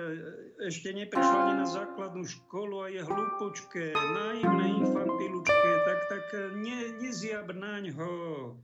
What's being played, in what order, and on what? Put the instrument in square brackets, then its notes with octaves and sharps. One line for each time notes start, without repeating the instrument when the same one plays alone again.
[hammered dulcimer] C#3 C4 [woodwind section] F4
[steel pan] G4
A4 D#6
[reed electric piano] F3 G3 C#4 [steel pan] F4
[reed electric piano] C4 D#4 C5
E4 C6
[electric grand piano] D5 D7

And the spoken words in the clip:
ešte neprišlo ani na základnú školu a je hlupučké, naivné, infantilučké, tak, tak ne, nezjab naň ho